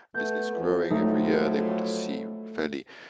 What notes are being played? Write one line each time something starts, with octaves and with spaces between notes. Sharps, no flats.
A3 B3 G6
E2 F3
A2 F3 F#3 A3 D#4 A4